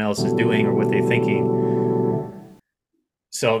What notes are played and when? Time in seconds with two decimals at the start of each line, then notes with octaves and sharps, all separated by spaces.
0.17 B2 D3 E3 F#3 G3 A3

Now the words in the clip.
else is doing or what they're thinking. So